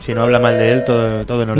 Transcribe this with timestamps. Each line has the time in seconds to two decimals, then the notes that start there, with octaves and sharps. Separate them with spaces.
0.12 B4
0.24 B4 D#5
0.37 B4
0.49 C#5 E5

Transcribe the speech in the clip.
Si no habla mal de él, todo, todo en orden.